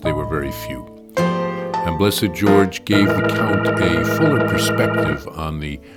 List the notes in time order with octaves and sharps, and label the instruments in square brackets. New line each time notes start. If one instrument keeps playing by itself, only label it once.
[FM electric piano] A1 D#5 B5
[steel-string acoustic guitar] G#2 F3 G4 [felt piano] C5
[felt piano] A5
F3 A#4
[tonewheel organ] A2 E3 G#3 A#4